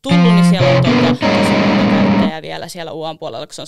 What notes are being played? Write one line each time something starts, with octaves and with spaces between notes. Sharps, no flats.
F3
C3 F3 C#5
B2 D3 A#3 B3
G3 G#3 A#3 C#4 D#4